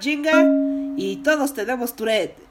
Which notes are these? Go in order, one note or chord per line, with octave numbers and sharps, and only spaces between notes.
C#4 D#5 F6